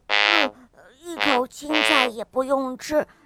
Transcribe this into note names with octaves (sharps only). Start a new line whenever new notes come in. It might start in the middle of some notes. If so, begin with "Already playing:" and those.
G#2
G#2
A2